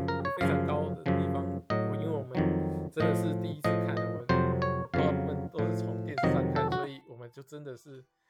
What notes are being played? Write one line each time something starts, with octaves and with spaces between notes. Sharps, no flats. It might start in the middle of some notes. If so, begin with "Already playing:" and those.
Already playing: F#2 C#3 F3
A#4
C#5
F#2 C#3 F3 F5
F#2 C#3 F3
A2 F#3 D#5
F2 D#3 F#3
A2 F3 D#5
A2 F3 D#5
D#5
F2 C3 F#3 C5
C#5
F2 C#3 F#3 F5
A2 F3
F5
F2 C3 D#3 F#3 D#5
A4
F#4